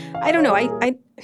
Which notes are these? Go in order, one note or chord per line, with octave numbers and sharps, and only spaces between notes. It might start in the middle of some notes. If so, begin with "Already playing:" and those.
Already playing: C#3 E3
F5
E5
C#5
A#2 G3 G#4
A#4
G#4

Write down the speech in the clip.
I don't know. I, I